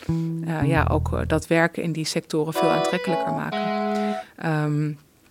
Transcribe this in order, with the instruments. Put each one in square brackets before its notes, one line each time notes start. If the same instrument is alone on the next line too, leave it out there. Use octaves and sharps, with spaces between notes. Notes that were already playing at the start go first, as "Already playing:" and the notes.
[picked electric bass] E3
C#3
E1
[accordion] E4 F#4 D5 [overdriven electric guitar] B4
[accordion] A3 C#4
[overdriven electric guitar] G#3 [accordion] E5 F#5